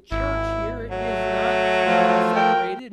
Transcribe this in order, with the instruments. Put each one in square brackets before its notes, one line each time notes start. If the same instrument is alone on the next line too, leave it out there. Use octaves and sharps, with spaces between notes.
[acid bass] G#1 [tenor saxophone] E4
[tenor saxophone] F#3 [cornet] A3
[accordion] F3 A3 [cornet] F4
[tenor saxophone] A#4 [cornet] G5